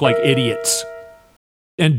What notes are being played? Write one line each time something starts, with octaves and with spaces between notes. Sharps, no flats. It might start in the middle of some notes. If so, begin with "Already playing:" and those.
A#4 E5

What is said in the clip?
like idiots. And